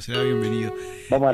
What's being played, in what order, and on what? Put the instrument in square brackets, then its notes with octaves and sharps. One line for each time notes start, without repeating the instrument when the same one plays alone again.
[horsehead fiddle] F#4 [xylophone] G#4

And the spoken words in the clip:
será bienvenido. Vamos